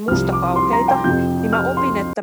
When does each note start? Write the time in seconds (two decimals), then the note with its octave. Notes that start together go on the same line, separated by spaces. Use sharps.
0.08 C2 C3 F3 F6
0.32 D6
0.56 C6
0.73 A#5
0.88 G5
1.04 F2 C3 F3 G6
1.52 F6
1.77 C6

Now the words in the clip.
musta kauheita, niin mä opin, että